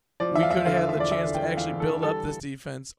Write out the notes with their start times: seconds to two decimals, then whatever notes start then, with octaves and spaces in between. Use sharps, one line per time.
0.20 F3 D5
0.35 E2 E5
0.43 F5
0.51 E2 E5
0.66 D3 F5
0.77 E5
0.81 F3
0.89 E5
0.96 E2 D5
1.12 E2 E5
1.27 D3
1.34 G5
1.42 F3
1.57 E2 F5
1.72 E2
1.80 A4
1.88 D3
2.03 G3 A4